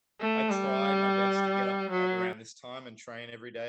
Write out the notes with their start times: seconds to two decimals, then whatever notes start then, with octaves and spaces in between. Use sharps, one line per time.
0.21 A3
0.50 G3
1.91 F#3